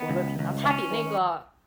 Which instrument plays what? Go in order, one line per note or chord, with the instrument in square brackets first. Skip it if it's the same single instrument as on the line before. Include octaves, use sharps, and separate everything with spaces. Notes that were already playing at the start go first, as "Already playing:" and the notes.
Already playing: [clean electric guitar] B3
C#2
C#2
C#4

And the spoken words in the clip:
活得挺。然后他比那个，